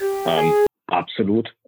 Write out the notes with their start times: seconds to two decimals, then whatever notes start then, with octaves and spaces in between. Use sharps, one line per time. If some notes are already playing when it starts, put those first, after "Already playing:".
Already playing: G4
0.37 G#4